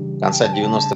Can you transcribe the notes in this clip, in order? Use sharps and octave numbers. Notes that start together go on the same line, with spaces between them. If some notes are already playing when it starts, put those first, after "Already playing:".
Already playing: C#3 E3 G3 D4 G4
A5
G5
A5
G5
C#3 G3 D4 A5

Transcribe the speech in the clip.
конца 90-х